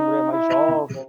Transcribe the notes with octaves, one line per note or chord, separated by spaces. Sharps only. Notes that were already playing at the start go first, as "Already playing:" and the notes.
Already playing: D#4
E4